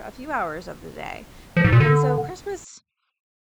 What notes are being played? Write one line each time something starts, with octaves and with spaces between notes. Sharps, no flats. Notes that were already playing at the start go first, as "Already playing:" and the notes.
F3
G#2
A#2
D3